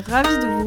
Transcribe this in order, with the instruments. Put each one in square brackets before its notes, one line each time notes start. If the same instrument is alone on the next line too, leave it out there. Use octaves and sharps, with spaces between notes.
[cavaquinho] D#4 A#4 D#6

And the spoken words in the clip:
ravie de vous